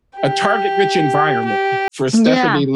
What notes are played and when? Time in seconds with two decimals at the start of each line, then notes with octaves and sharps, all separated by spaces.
0.16 G4
1.45 G4